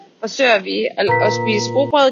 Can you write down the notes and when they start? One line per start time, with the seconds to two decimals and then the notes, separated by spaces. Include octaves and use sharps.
1.07 A#2 B4 A#5 B6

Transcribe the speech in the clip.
forsøger vi at, at spise rugbrød.